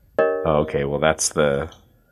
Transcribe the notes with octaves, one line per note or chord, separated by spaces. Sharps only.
D4 G4 A#4 C#5 D#5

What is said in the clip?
oh, okay well that's the